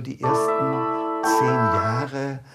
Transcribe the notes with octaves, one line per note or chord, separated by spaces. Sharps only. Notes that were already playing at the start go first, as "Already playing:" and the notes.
A3 E4 D5
E5
B5
A3 E4 G5
E5
E5